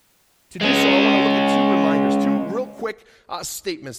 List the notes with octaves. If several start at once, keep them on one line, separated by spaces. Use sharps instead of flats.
G#3 C#4